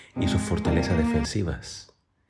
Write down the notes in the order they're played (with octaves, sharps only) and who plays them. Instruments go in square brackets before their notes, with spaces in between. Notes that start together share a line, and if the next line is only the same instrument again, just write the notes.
[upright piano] F2 C3 G3 [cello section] G#3
[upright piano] F2 C3 G3 [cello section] A#3